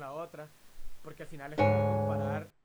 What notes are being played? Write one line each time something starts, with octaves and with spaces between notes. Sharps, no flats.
D2 G#2 C#5 G#5